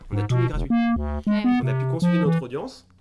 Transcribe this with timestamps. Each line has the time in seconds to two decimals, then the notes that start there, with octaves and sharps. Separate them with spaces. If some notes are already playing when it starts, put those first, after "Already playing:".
0.12 G#2
0.30 B2
0.53 E1
0.70 A#3
0.96 D2
1.27 G#3
1.44 B3
1.63 C3
2.02 F3
2.26 E3